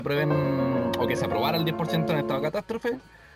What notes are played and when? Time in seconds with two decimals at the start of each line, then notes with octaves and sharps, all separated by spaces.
0.16 F3 C#5
0.30 F#2 C5
0.44 F#2 C#5
0.58 A#3 C#5
0.73 F#2 C#5
0.88 F3
1.01 F3 C5
1.16 F3 C#5
1.31 A2 C#5 F5
1.45 A3
1.59 F4
1.73 F4
1.87 A3 C#5 F5
2.02 F4
2.16 F4
2.30 C#4